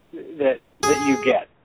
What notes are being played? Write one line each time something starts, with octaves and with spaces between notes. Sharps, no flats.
G#4